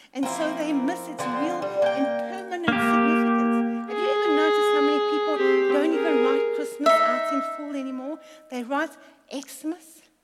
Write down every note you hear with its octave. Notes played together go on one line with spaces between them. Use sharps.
F3 A#3 C4 E4
D3 F3 C4
G3
A#3 G5
A#3 G4
G#4
C4 G4
G#4 A#4
D#4 E5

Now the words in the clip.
And so they miss its real and permanent significance. Have you ever noticed how many people don't even write Christmas out in full anymore? They write Xmas.